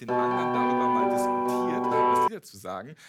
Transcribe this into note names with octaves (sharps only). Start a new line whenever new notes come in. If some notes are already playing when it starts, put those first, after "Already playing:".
B2 A5
G5
B3 G5
B4
G3
B2
B4
B2 A4